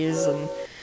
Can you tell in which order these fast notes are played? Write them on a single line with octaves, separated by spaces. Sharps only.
G4 C#4 E4 B4 C#5